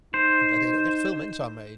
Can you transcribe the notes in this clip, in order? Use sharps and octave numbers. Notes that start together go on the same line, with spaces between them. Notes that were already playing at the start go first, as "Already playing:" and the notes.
D#4 C5